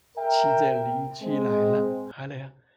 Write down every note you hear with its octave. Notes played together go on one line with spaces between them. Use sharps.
A#4 E5 G5
G#3 C4